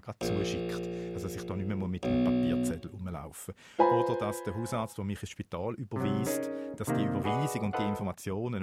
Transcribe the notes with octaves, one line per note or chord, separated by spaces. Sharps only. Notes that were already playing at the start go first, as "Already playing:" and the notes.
A#1
B1
F4 B4 C5 G#5 A#5 B5
C3 F#3
C#4 D#4 G#4 A#4
C3 D#3 G3 A#3
F#4 G#4 B4 D5 D#5 F#5
F4 A4 B4 C5 D#5 F#5